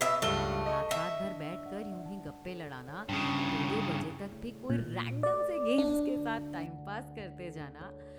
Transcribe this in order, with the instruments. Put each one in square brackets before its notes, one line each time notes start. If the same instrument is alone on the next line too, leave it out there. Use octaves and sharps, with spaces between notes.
[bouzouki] B2 E5
[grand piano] C#2 G2 G7 [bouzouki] A3
[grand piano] D#5 C#6
[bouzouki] E5
[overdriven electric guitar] G2 C#3
[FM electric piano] A#2
D5
D4